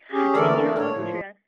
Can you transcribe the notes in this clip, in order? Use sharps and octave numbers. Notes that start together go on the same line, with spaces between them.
C#4 G4 G#4
D3 E3 A3 A4 A#4 D5
A3 A#3 D4
A2 C#5
F3